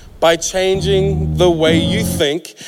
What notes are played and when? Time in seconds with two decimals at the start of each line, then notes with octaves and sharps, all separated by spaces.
0.74 D#2
1.67 F1 A2 F3 C#4